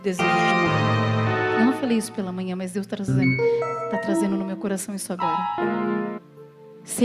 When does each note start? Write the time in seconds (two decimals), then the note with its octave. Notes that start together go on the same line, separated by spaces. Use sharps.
0.19 E3 A3 F4 G4 C5 D#5
0.66 A2 D#3 A#3 C#5
1.26 D#4 F#4 A4
3.08 C3
3.22 C#7
3.39 A#4
3.62 E5
3.93 A#5
4.08 E4
5.19 G#5 A#5 B5 E6
5.58 G#3 A#3 F4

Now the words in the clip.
desejo de morrer? Eu não falei isso pela manhã, mas Deus está trazendo, tá trazendo no meu coração isso agora. Se